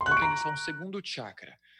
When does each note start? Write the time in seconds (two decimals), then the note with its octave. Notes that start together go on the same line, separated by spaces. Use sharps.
0.01 C6
0.06 F#6
0.11 C#6
0.17 D7
0.22 A#5